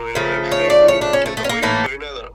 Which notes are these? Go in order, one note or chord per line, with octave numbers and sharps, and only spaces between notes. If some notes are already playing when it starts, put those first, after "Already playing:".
Already playing: A#4
C#3 F3 A3
C#5
D5
C#5
D4
C#4
A3
A3
C#4
A#3
A2 E3 A3 A#3